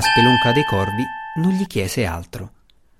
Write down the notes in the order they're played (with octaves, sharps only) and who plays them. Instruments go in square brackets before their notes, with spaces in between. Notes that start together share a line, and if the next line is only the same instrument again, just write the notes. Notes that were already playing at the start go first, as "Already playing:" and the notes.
[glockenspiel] G#5 A5 G6 A6 E7 G7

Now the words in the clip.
spelonca dei corvi, non gli chiese altro.